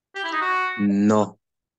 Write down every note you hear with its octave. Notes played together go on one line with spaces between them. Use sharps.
G4
E4
D#4
F#4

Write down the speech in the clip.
No,